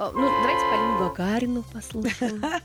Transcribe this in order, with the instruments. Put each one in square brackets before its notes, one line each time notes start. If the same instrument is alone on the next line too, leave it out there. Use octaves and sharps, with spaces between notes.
[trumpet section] C#4 F4 A4 C5 B5 C6